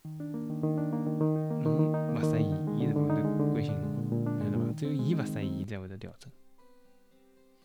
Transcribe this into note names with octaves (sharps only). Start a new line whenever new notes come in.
D#3
D4
A#3
D#3
D#3
D4
A#3
D#3
D#3
D#4
A#3
D#3
D#3
D#4
A#3
D#3
D3
D#4
G#3
D3
D3
D#4
G#3
D3
A#2
D4
G#3
A#2
A#2
D4
G#3
A#2
D#3
C4
G#3
D#4
D#3
C4